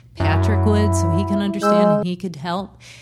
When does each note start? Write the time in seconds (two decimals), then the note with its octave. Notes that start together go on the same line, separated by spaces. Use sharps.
0.20 F#2 E4
1.62 G#3 E6 G6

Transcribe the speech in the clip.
Patrick would, so he can understand and he could help.